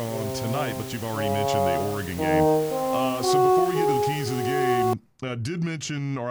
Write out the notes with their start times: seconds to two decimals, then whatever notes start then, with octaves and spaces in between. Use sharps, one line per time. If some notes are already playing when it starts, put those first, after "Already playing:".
0.10 C3
1.14 C#3
2.19 D#3
2.71 C4
3.23 F#4
3.75 G#4
4.27 F#4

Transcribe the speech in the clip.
on tonight. But you've already mentioned the Oregon game. Uh, so before we get to the keys of the game, uh, did mention, or